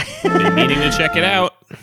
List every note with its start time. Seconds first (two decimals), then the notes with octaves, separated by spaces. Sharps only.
0.24 F3 C#4 A4
0.74 D#1 A4 F5
1.14 G#2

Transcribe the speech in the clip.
been meaning to check it out